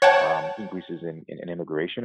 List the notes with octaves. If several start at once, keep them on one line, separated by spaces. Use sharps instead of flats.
C#5 F#5 G5 A5